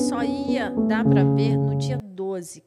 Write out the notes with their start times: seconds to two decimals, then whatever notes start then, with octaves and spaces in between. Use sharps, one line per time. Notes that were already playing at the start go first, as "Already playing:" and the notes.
Already playing: B3 C#4 D4
0.20 C#4
0.48 B3
0.77 A3
1.05 C#3
1.49 C#3